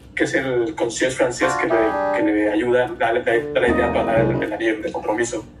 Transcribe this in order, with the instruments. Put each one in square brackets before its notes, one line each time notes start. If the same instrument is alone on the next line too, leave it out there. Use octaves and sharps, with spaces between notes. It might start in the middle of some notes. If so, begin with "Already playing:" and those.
[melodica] D4 F4 F#4
[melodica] G3 G4 G#4 [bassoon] E4
[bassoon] D4
[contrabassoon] D3
[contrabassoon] F1 [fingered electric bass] D#2 C4 D4 [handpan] A#3 D#4 D#5
[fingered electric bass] C2 C3 F#3 [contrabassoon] G#2
[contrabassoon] F#1